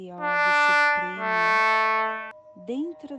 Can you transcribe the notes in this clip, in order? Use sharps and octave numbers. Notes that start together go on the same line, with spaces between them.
D4
A3